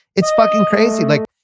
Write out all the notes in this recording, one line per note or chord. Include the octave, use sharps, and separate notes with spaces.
D#5
A3